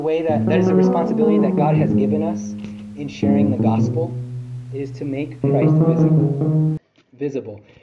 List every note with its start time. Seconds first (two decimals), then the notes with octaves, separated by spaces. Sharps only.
0.29 A2
0.47 F#3
0.67 F#3
0.84 B3
1.03 A3
1.21 G#3
1.39 F#3
1.57 D#3
1.77 G#2
1.83 A2
1.90 G#2
3.23 G#2
3.42 A2
3.60 A2
3.78 B2
5.44 C#3
5.62 D#3
5.81 E3
5.99 D#3
6.17 C#3
6.41 D#3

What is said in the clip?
way that, that is the responsibility that God has given us in sharing the gospel, is to make Christ visible. Visible.